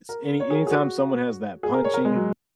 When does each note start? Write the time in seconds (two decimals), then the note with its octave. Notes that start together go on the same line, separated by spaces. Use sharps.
0.09 A#4
0.40 C#5
0.50 G#4
0.55 A#4
0.67 G#4
0.71 F#4
1.63 G#4
1.74 A#4
1.85 C#5
1.94 A#4
2.05 G#3
2.15 F#3